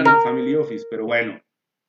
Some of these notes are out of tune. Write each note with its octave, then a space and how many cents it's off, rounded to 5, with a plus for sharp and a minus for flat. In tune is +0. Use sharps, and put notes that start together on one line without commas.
A#4 -15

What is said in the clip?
family Office, pero bueno,